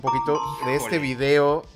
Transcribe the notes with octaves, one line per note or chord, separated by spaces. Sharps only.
E4 A#5 D6
A#4 A5 C6
E4 A5 C6